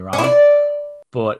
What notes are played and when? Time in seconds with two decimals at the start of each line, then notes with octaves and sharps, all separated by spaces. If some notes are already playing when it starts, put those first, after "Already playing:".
0.13 C#4
0.18 E4
0.24 D5